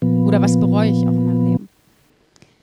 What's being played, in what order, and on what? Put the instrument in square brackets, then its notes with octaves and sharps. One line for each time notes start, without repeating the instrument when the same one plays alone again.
[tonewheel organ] A#2 F3 B3